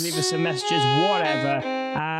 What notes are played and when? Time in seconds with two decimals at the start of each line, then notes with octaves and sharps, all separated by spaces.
0.12 F#4
0.62 G#4
1.25 D#4
1.62 C4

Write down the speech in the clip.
Leave us some messages, whatever. Uh,